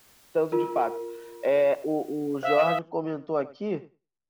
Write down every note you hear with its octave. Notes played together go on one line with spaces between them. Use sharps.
F4 A#4
C5 E5 F5 D#6